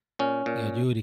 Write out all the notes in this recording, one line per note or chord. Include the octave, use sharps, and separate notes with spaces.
A#2 C#4
A#2